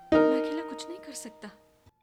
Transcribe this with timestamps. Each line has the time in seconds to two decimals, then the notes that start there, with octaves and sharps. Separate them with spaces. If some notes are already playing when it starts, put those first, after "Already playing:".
0.12 D#4 A#4